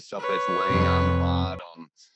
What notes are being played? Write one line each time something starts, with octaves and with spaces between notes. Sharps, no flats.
B4 C#5
F2 C3